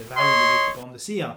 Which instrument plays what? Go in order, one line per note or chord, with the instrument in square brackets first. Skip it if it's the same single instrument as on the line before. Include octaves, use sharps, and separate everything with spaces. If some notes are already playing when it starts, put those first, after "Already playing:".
[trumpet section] C#5 D#5 C6